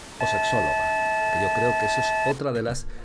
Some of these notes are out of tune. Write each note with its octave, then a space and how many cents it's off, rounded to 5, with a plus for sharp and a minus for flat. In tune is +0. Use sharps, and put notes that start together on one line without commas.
E5 -35 A5 -20